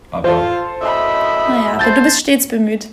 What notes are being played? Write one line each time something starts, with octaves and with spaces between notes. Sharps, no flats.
F4 A4 C5
F#2 A2 D#5 E5 B5
C5 A5 G6 A6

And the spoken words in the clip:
Aber naja, aber du bist stets bemüht.